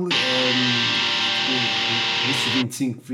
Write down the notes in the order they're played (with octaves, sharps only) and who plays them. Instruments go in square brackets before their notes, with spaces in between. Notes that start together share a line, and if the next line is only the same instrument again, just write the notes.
[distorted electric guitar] A#2 G3